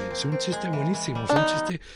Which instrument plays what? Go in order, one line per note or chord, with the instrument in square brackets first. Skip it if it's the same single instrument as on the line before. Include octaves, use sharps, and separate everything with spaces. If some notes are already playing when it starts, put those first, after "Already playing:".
Already playing: [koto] F3 A#3
C4
C4
G#3
E3
E3
G3
[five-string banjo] D4
[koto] B3 [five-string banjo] D#4